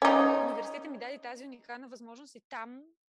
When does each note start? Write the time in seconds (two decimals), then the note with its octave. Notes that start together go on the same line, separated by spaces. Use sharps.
0.02 C#4 D#4